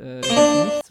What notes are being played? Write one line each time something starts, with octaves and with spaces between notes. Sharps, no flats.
C5
A#3
D4